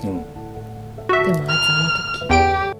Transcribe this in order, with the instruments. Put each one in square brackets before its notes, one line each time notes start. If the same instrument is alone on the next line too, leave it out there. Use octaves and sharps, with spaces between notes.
[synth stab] F#4 E5
[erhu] F6
[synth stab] E2 G5 D7 [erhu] G4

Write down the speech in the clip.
うん。でもあいつあの時